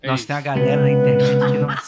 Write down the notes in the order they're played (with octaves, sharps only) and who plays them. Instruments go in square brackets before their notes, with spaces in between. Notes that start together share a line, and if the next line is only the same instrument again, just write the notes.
[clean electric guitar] C#2 C3 B3 [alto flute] B4